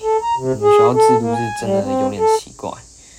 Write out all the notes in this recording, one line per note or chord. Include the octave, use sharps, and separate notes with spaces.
A4
A#5
C3
G#4
A4
A#3
G#5
G3
C4
A4